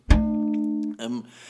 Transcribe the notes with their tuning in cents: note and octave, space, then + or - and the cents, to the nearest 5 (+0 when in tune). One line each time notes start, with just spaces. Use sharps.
A3 +0 D4 +40